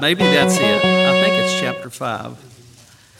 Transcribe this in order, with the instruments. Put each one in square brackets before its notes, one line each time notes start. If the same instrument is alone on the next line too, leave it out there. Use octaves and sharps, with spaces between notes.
[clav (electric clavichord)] F#3 [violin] B4
[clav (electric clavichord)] F#3
[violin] C#5
[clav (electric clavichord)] G#3
F#3